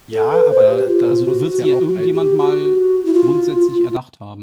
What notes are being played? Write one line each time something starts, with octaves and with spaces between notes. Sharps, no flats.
A4
B4
C5
G4
F4
F#4
F#4
F#4
G4
F#4
E4
F4